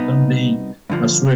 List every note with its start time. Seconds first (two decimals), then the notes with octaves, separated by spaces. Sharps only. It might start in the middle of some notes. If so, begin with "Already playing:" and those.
Already playing: C2 B2 B3 D#4
0.90 G2 D3 F3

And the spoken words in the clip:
também da sua